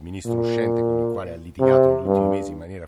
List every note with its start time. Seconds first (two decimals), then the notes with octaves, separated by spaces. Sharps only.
0.26 A#2
1.60 C3
2.05 G2